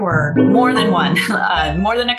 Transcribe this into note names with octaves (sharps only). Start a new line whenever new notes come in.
A#2 C#3 E3
C4 D#4 G4 A4 B4 C#5
F3 A#4 A#5 C6 C#6 G6
F#3
C#2 F5 A6 E7